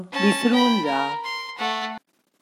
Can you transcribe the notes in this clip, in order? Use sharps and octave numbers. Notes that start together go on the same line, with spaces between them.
C#4 A5
G5 B5
A#4
C6
A3 F#5